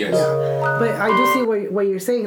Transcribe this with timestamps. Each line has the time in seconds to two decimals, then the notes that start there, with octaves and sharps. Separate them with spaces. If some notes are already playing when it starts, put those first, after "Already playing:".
0.12 C#3 A#4 D#5
0.62 A#5 D#6 F#6
1.09 D3 G4 B5 C6